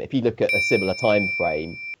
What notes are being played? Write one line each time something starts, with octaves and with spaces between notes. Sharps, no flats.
D7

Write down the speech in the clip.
If you look at a similar time frame,